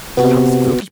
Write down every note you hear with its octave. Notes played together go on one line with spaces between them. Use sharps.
C3 B3 F#4